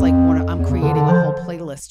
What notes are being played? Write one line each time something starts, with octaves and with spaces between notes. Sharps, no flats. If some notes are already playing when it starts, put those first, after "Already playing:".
Already playing: F2
E2
C#3
D3
D3
F3